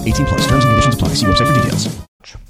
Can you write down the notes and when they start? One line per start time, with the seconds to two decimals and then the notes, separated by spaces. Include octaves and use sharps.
0.11 C5
0.49 D5
1.24 D5